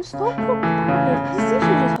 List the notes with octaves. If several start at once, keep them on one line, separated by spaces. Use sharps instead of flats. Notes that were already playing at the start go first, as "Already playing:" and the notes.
C#3
A3
E3
C#3
C#3
A3
E3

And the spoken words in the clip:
estou preocupada. Desiste disso